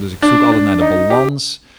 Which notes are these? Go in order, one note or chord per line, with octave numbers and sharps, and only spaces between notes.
D4
D4
D#4
G4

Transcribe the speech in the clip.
Dus ik zoek altijd naar de balans,